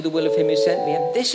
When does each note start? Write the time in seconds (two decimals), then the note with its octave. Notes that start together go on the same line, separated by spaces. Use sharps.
0.15 A4 C#5
0.73 B4 F#5 G5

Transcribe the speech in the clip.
the will of him who sent me. And this